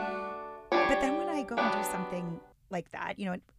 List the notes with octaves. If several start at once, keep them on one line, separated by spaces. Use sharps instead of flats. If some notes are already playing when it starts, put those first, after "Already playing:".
Already playing: A3 D4 F#4
G3 D4 G4 C#5
F#3 B3 D4 G4 B4